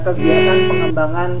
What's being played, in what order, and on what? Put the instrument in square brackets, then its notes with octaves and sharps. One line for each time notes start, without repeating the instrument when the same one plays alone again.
[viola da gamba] G#3 F#4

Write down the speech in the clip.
kegiatan pengembangan